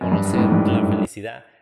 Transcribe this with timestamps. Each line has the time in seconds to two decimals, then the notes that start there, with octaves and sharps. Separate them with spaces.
0.01 F#2
0.12 G2
0.25 F#2
0.33 A2
0.38 G#2
0.52 G2
0.65 F#2